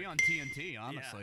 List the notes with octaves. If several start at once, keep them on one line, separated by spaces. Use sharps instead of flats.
C7